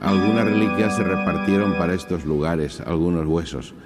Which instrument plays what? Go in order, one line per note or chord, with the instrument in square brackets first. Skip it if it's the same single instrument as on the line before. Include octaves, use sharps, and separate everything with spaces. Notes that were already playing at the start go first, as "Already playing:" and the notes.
[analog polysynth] G3 B3 D6 G#6 D#7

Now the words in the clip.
algunas reliquias se repartieron para estos lugares, algunos huesos.